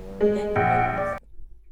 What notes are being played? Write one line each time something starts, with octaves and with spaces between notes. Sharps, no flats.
G#3
A#1 F#5 G5
D5